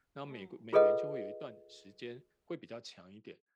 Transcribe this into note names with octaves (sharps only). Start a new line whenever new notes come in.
F4 G#4 A4 B4 D#5 F#5